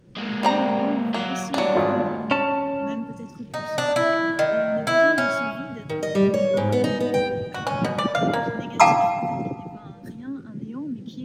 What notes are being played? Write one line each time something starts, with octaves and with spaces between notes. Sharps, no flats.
G#3 A#3
G3 C4 A#5
F#3 A#3
G2 F#3 D4
G#1 F4
C#4 A5
D#4
D4
E4
D#3
E4
C#4
D#3
D#5
G3
C#5
G#2
B3
D#4
B3
G5
F#4
C#4
B2
D5
F5
A#3
F5 G5 A5 A#5 D6 D#6